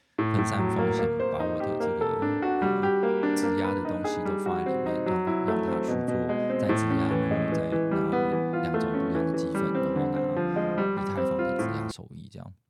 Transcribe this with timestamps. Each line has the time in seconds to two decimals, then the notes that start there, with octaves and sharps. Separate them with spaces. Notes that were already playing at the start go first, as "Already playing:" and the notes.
0.18 A2
0.38 A2
0.59 F#3
0.79 A#3
0.99 A#3
1.20 C5
1.40 D#4
1.60 G4
1.80 A#3
2.01 A4
2.22 D4
2.42 F#4
2.62 G3
2.83 G4
3.03 A#3
3.23 D4
3.43 A#3
3.64 B4
3.85 D#4
4.04 G#4
4.25 G3
4.46 F#4
4.66 C4
4.86 D#4
5.06 F#3
5.27 E4
5.48 A3
5.68 C4
5.88 B2
6.08 B2
6.29 G#3
6.49 C4
6.69 A2
6.90 C#4
7.10 E3
7.31 G#3
7.52 E3
7.72 E3
7.91 G3
8.12 B3
8.32 E3
8.53 F4
8.74 A3
8.94 C#4
9.15 E3
9.34 E3
9.55 G3
9.75 C4
9.96 D3
10.16 C4
10.36 F3
10.56 G#3
10.78 G3
10.97 G3
11.17 C4
11.39 F4
11.59 A2